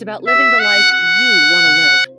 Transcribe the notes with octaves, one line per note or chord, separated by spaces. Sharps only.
E5
F#5
F#5